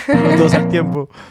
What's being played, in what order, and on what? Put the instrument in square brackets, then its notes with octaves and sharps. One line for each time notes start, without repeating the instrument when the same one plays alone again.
[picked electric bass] A#2 F3 C4 [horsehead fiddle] A#3